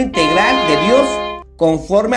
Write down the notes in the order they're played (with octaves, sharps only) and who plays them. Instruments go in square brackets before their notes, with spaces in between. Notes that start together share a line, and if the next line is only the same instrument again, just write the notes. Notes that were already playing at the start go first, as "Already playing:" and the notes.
[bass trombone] G#3 [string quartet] F4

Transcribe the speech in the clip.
integral de Dios conforme